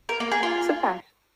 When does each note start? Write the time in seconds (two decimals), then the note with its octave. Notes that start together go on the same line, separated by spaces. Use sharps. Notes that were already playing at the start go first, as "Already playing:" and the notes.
0.09 A#4
0.20 A#3
0.32 G#4
0.43 F4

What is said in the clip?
Süper.